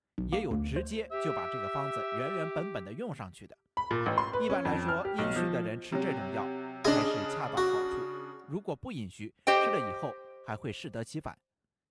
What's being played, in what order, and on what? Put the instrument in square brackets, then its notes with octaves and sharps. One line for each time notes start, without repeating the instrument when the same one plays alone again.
[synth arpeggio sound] B1
A#3
D2
C5
[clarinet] G4 [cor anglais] E5
[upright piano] B5
A#2
A1
C6
B4
C#4
F2
F6
G4
B1
F3
[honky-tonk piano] C3 F#3
[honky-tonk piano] C#3 D4 [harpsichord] G#4 D#5 G#5
[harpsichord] F#4
[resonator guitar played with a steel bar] G4 C5 D#5 G5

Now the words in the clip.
也有直接就把这个方子原原本本的用上去的。一般来说，阴虚的人吃这种药才是恰到好处。如果不阴虚，吃了以后还会适得其反。